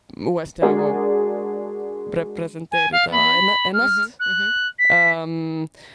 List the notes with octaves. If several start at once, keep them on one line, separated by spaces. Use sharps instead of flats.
G#3 D4 F#4 G#4 A#4 D5
G#5
F5
B5
F6
F#6
B6